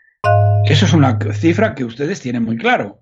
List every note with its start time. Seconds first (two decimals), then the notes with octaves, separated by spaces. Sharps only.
0.24 G#2 D#5 F5 F#6